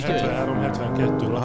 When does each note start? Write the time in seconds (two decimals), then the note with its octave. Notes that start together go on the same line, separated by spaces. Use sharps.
0.07 G#1 C5 F5
0.23 D#3
0.39 G#1
0.55 G#2
0.70 F1
0.86 C3
1.01 D#3 G#4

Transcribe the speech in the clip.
73, 72, valami